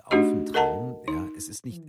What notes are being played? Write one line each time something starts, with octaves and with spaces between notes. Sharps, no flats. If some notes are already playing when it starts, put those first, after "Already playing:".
A3 D4 D#4 F#4 G4 D#5
A4 A#4 D#5 F#5 A5 A#5
D#4